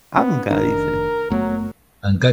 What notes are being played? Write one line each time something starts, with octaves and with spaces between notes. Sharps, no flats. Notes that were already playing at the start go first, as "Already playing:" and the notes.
B3 C#4
F1 D#3 D4 A#4
F#1 F#3 A3 B3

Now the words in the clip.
Anca, dice. Anca,